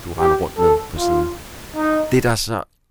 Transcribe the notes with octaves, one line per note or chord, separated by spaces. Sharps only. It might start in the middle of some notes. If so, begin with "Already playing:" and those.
G4
A4
F4
D#4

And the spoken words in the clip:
du render rundt med på siden. Det, der så